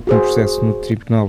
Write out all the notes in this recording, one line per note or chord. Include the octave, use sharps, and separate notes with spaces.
F#4 G#4 C5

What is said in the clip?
com um processo no Tribunal